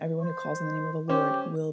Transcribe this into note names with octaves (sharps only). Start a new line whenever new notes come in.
C5
C#4 G4 C5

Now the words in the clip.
everyone who calls on the name of the Lord will